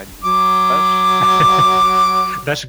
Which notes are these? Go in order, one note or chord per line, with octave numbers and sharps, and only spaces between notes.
F#3 D6